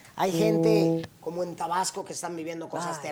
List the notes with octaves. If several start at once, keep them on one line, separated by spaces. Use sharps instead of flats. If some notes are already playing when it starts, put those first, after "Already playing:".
E3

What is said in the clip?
Hay gente como en Tabasco que están viviendo cosas Ay.